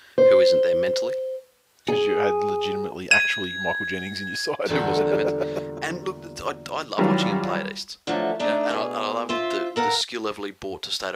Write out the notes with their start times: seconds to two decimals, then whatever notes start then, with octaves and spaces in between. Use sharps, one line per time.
0.18 C5
1.88 G#4
3.11 G#6 D#7
4.69 E2 A#2 D3 G3 F#4 A4
6.98 D#3 E3 F#3 G3 F4
8.07 D3 F3 F#3 A3
8.39 A3 D4 D#4
8.70 B2 G#4
9.29 F4 C5 E5
9.76 A4 A#4 F5 F#5